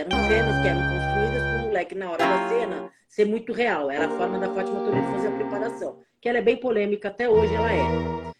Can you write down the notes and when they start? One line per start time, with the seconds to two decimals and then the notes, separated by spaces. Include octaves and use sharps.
0.11 C#2 G5
2.19 F#3 A#3 C#4 E4 F4 G4
3.98 A#3 D4 G4 A#4 C5
4.92 C#2 C3
7.33 E2 E3 A#4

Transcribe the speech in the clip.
eram cenas que eram construídas para o moleque na hora da cena ser muito real. Era a forma da Fátima Toledo fazer a preparação, que ela é bem polêmica, até hoje ela é.